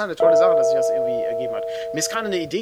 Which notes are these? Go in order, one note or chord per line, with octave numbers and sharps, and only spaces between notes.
A#4 E5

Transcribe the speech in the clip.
eine tolle Sache, dass sich das irgendwie ergeben hat. Mir ist gerade eine Idee